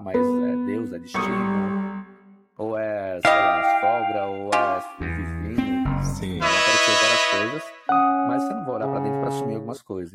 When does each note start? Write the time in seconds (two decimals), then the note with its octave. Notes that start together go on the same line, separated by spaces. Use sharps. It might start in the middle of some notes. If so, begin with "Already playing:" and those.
0.14 B3
1.14 B1 G3 C#6 D#6
3.25 E4 G4 D#5 F5 G5
4.52 C#4 F4 G4
5.01 E2
5.58 C4
5.85 F#1
6.42 E4 B4 C#5 D#5 E5
7.89 C#4 F#5 D#6
8.82 C#3